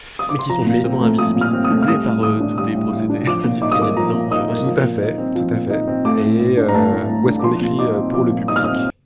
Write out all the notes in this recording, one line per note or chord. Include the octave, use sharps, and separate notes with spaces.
D#6
D6
C6
F3 A#5
A#2
C4
A3
F3 D#6
A#2
F6
C4
D#6
A3
F6
G3 D#6
A2
A2 D#6
D4
G3 D#6
A2
A2
D4
F3 D6
A#2
D#4 D6
D#6
A#3 D6
F3 A#5
A#2
D#4 D#6
A#3
F3
A#2
D#4
C4
F3
A#2
D#4
C4
A3 D6
A2
A2
D4
A#5
A3 A5
A2
A2
D4
D6
F3 C6
A#2
D#4 D6
C4
F3 D6
A#2
D#4 D#6
F6
C4 D#6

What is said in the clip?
Mais qui sont justement invisibilisées par euh, tous les procédés industrialisants. Euh, tout à fait, tout à fait. Et euh, où est-ce qu'on écrit pour le public?